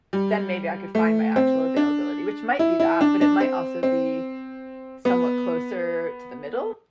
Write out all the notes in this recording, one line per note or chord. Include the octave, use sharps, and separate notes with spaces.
G3
A3
C4
D4
E4
E4
D4
D4
C4
C4
B3